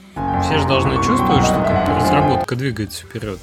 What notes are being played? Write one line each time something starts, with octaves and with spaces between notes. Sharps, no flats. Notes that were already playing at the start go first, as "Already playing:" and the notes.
F#1 G#5
G5
F2
G5
C3 A#5
E3
C#6
C2
C#6
B2 C6
F#3 G5
F#5
C2
D#5
F1 D#5
E5
F2
F#5
D3 G#5
F3 G#5
G5